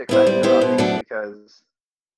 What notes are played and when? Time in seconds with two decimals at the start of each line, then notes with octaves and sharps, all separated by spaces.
0.09 B3 E4 G4 C5
0.27 G3
0.43 B3 E4 G4 C5
0.61 B2
0.78 F#3 A3 D4 F#4